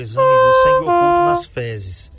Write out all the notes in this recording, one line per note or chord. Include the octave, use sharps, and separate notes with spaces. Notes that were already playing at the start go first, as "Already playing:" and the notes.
C5
F4